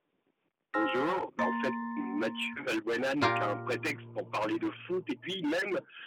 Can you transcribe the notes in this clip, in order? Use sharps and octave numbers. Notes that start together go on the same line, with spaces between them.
C5 G#5 C6 E6 F6 A#6
A#3 A#5 C6 A6
A#2 F4 G4 A#4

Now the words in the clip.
Bonjour. Bah, en fait, Mathieu Valbuena n'est qu'un prétexte pour parler de foot et puis même